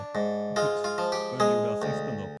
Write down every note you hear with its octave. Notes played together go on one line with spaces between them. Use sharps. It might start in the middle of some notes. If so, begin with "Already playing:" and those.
Already playing: D4
G#2
G#3 F4
F4
F3
G4
G#3 G#4
D2